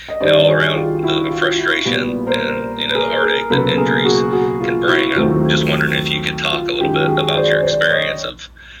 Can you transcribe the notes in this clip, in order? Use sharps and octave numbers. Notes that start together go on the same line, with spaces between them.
D#5
G2 D#3 G3 C5 D5
F#4 G#4
F4 G4
E4 F#4
F4
E4 F#4
A#2 G3 B3
A#4 C5
B4
G#4 A#4
G#4 A#4
C#2 B2 F#3 A#3 A4 B4
G#4 A#4
F#4 G#4
F#4 G#4
F4
E4 F#4
D#2 D#3 F#3 A3 C4 F4
F4
F#2 D#3 G#3 F4 G4
F#4
G4
F#4 G#4
C5 D5
C#5
C5 D5
C#5 D#5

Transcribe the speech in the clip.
you know all around the frustration and you know the heartache that injuries can bring i'm just wondering if you could talk a little bit about your experience of